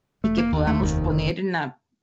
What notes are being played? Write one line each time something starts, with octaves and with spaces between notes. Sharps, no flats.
F1 A3
A#3
D#2
A3
F1 D#3
D3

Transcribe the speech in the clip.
y que podamos poner en, la,